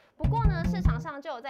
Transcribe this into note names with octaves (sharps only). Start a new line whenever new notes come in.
C#3
D#3
F3
D#3